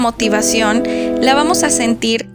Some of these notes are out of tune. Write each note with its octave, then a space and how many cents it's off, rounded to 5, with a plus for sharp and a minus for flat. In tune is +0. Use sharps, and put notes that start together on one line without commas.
G#3 -5 B3 +25 E4 +0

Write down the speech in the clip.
motivación la vamos a sentir